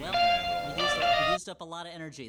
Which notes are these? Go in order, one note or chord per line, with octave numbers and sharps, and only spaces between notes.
F5
D5
F5
D#5